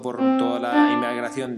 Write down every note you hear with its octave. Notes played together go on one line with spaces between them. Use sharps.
C4
D4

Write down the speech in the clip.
por toda la inmigración